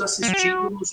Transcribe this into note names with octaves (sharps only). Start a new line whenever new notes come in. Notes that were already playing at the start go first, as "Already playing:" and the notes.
A#3
F#3
G4
F#4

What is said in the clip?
assistindo nos